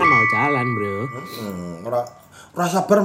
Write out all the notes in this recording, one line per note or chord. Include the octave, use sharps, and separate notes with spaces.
C#6 D6 B6 C#7